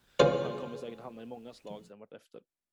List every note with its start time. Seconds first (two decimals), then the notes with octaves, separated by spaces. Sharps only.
0.19 C#2 C#3 E3 F4 C5 F5